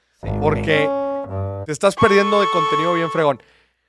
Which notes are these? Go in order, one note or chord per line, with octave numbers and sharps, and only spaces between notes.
G#1
C#4
G2
A4 C#6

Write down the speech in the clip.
Sí. Porque te estás perdiendo de contenido bien fregón.